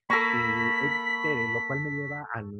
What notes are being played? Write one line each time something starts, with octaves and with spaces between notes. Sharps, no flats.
A#3 A4 B5 C#6 B6